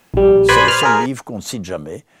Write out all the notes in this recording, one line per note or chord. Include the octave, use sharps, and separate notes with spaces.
A#1 G3
B4 C5 D5 G#5 B5
C5 F6
G#4 A#4